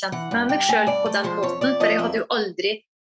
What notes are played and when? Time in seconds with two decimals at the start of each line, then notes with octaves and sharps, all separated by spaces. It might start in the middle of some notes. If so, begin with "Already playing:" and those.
0.12 E3 F#5
0.31 G2
0.49 G2 G5
0.69 A3 G#5
0.87 G2 D5
1.06 A3
1.24 F3 C5
1.43 F2 C#5
1.61 F2 D5
1.80 F3 D#5
1.99 F2 E5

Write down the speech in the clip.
kjent med meg sjøl på den måten. For jeg hadde jo aldri